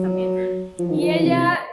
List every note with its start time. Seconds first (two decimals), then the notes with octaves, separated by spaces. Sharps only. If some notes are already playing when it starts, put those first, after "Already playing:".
Already playing: F#3
0.79 F3
0.90 D#3
1.02 F3
1.13 E3
1.25 C3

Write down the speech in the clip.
también. Ok. Y ella